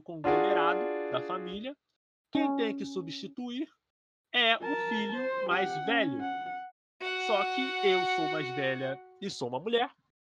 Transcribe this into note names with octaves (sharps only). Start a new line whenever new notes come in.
D4 F4 F#4 G#4 D5
C#4
A#4 A5
C5
G4 F#5
C#4
F#5
F#4 F#5